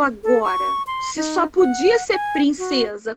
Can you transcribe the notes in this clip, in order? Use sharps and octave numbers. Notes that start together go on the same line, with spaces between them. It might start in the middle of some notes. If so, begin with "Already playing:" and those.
A4
C#6
C6
D#4
F#5
G#5
F#4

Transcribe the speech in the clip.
agora? se só podia ser princesa